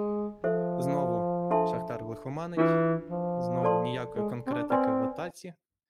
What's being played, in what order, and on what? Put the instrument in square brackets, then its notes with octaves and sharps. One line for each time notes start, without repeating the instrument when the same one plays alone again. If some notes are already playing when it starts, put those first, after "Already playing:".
Already playing: [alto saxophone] G#3
[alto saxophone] F3 [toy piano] A4 C5 E5
[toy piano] D4 A4 E5 A5 C6
[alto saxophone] E3 [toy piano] D4 F4 B4
[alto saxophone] F3
[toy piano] A4 D5 A5 C6
[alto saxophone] G#3
C4
D4
[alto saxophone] C4 [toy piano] B4 D5 G#5 C6